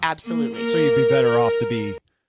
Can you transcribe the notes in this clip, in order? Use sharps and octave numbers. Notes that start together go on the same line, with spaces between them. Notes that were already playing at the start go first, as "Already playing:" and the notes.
A#3
A#4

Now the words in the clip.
Absolutely. So you'd be better off to be